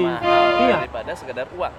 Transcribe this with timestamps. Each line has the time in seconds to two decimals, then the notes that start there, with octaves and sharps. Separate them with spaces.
0.23 F4 D#5 F5